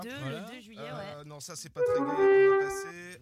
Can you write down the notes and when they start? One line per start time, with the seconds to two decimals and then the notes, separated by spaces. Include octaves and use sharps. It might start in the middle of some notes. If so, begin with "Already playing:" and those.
1.78 B4
1.87 G#4
1.97 C#4
2.06 D4
2.16 G4